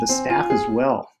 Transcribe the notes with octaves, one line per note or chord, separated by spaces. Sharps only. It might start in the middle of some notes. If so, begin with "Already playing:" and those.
Already playing: G#5
C4
F4 G#5
G#4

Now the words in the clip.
the staff as well.